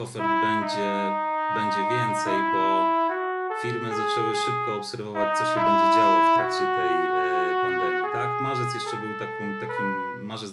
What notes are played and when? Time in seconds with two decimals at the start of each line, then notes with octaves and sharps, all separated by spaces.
0.20 E4
0.61 D#4
2.27 E4
3.09 F#4
3.50 A4
3.91 G#4
4.32 G#4
5.15 D#4
5.57 E4
6.39 F#4
8.04 G#4
8.86 A4
9.69 B4